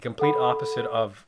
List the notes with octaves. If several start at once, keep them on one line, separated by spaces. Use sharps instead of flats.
A4 F#5 B5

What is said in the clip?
complete opposite of